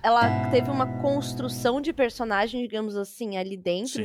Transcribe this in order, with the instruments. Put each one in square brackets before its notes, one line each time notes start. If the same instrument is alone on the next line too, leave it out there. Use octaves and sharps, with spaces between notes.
[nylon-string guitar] G#2 B2 C#4 E4